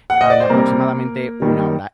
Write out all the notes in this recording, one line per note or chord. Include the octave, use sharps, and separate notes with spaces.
F#5
D#5
D5
C5
C3 G3 A#3 C4 A#4
D#3 G3 A#3